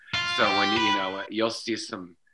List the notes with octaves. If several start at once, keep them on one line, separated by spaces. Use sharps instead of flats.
F4
G4
B4